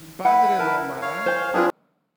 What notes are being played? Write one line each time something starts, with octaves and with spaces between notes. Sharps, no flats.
E4 B4 F#5
A#4 A5
C#5 F5
C5 G#5
C4 D4 F4 G#4 B4 A5